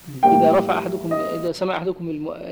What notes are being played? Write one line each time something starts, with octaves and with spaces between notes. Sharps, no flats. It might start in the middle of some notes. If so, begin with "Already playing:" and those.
A2 G3 A#3 G5
D#5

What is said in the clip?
إذا رفع أحدكم إذا سمع أحدكم